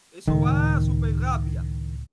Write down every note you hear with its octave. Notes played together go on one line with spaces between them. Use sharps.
C#2 A2 D#3